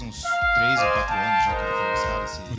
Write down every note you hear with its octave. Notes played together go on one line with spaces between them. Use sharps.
F5
C5 D5 D#5 G#5
F5 G5 A5
G#3 D#4 A#4 C5